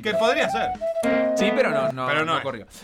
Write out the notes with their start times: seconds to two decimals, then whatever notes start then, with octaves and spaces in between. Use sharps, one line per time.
0.13 E5
0.29 F5
0.35 E5
0.49 G5
0.57 F#5
0.81 E5
0.95 E5
1.03 A#3 C4 D#5
1.38 A3 B3
1.72 E5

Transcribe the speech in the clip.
Que pero- podría ser. Sí, pero no, no, Pero no corrió.